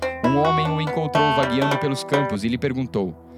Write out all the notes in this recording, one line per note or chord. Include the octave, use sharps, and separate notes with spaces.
C4
E4
F#4
D4
B3
A3
G3
A3
G3
G3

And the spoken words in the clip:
Um homem o encontrou vagueando pelos campos e lhe perguntou: